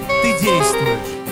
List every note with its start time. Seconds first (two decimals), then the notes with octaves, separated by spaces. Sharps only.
0.09 C#5
0.47 C5
0.60 G#4
0.73 A#4
0.86 A#4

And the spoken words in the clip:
Ты действуешь.